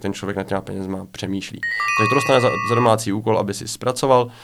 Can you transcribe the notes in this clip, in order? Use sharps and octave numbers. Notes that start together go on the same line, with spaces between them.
A#6
B6
D6
D#7
C#6